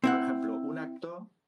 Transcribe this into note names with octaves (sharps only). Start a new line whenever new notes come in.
C4 E4 F#5